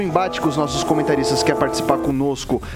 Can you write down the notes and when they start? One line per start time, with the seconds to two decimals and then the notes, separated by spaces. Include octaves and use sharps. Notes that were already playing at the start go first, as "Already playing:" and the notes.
Already playing: G#5
0.09 B3 E5
0.25 B3 D5
0.33 E5
0.40 F4 D5
0.47 E5
0.54 B3 D5
0.74 E4 F4
0.85 A3 G#4
0.97 F4
1.07 A3
1.23 A3 A4
1.39 E4 B4
1.48 E5
1.56 A3 D5
1.72 B3 E5
1.88 B3 C5